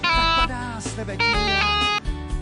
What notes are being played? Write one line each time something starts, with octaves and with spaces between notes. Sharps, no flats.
F4
E4
A#4
G#4
G4
G#4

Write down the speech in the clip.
tak padá z tebe tíha.